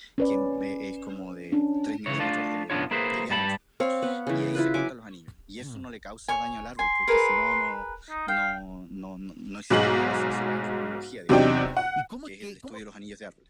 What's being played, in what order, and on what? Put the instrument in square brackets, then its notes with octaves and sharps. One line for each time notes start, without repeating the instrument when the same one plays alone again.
[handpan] C#4 B4 D5
C#4 D4
[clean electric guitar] C#3 E3 C#5
A3 D4 F4
B1 F#2 B3 D4 F4 C#5
A#3 E4 G#4 B4 C5
G2 G3 A5 B5
[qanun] C4 C#5 F5
B3
C#3 E3
E4 F4 B4
F#3 G#5 D6
[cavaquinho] C#5 G#5
[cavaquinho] G#5 [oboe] C6
[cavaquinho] G#4 A#4 B4
[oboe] D#4
[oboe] F5 [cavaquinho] G5
[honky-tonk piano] B1 G#2 G#3 F#7
E2 C3 F#3 D4 D#4 G5
F#5